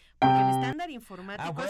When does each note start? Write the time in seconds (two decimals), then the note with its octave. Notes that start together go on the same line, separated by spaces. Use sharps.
0.22 C3 G5